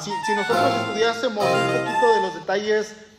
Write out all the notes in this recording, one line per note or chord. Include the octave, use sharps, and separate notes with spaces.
A#5
A5
F#5
A#1 A2 A3 C4 F4 F5
C2 C3 F3 C4 D#5
F5
D#5
A5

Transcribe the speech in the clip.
Si, nosotros estudiásemos un poquito de los detalles